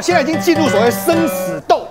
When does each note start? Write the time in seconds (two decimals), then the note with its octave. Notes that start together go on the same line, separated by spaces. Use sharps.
0.11 F#3
0.33 G3
0.55 G3
0.66 F#3
0.75 G3
0.87 G3
1.12 G3
1.16 F#3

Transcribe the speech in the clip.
现在已经进入所谓生死斗。